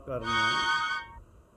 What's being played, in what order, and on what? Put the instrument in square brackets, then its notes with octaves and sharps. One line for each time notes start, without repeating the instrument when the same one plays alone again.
[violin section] A#5 C#6 G6 [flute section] D#6 F#6